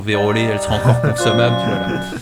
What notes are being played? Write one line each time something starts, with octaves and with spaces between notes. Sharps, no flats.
G3 D#4 D5 A6
F#2 F4 C5 F#6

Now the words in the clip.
vérolée, elle sera encore consommable. tu vois là.